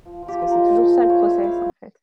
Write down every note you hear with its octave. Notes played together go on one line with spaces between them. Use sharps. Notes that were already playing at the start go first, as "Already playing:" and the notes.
F3
F3
G4
F4 C5
A#4
G#3
F3
C4
F4 C#5
E5
C4
C#5
E4 F5